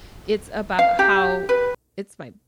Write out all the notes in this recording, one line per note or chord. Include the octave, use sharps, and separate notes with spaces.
F5
G4
B4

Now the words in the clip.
It's about how it's my